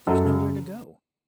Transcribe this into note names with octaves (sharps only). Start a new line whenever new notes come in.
F#2 A4
C#3